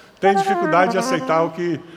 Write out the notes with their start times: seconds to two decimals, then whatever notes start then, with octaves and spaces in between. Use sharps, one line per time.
0.24 G4
0.34 G4
0.46 G4
0.54 F4
0.65 D#4
0.76 D4
0.85 A#3
0.95 A#3
1.05 C4
1.19 C4
1.33 D4